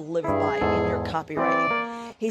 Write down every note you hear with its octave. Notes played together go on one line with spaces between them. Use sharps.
G2 E4 G#4
E2 G#2 A4
E3 C4 D5
A#3